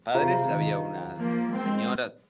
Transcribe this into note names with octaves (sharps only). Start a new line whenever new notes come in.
C3 F4 G#4 C5 F5 A#5
D#3
F3 A#3
G#3 C4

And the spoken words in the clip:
padres, había una señora,